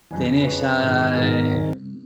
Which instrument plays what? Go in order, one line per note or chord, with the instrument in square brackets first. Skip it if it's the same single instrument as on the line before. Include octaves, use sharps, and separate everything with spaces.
[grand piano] F2 C#3 G#5
B4
F2 C#3 C#5
G#2 D#3
G#4
G#2 D#3 A#4
D#3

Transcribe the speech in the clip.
Tenés eh,